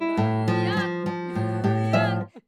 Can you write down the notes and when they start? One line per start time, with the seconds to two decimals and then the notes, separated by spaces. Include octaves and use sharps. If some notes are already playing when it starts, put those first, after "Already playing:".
Already playing: E4
0.17 A2
0.48 F3
0.77 F3
1.06 F3
1.35 A2
1.64 A2 G4
1.93 F3 E5